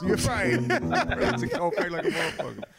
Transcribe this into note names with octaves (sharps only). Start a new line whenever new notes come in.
E2
B2 A#3
E2
B2 A#3